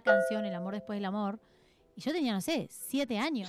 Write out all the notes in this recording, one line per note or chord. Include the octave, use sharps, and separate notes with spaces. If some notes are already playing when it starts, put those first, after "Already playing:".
C5 E5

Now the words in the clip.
canción El amor después del amor. Y yo tenía, no sé, siete años.